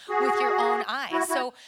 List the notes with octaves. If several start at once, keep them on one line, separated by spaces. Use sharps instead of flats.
F#4 G#4
E4 F#4
E4 F#4